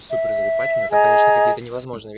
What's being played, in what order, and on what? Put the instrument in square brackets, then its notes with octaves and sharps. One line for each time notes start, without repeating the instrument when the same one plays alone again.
[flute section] E5
G#4 D#5 A#5